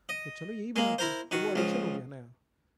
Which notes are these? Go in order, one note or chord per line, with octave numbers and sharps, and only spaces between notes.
D#5
G#3 A#3
E4 A#4 C5
D#3 F#4
C#2 F3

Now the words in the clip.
तो चलो यही बनाते हैं. तो वो एडिक्शन हो गया ना यार.